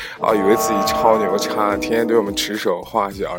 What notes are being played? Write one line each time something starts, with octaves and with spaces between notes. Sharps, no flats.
F#2 D#3 A3
A2 G3 B3 D#4